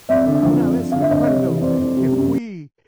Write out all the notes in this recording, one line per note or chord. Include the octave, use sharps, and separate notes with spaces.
F2 D5 E5
D3
F3
F2
F2
D3 F5
E5
F2 C#5 D#5
C3
E3
F2 C5 D5
F2
C3
F#2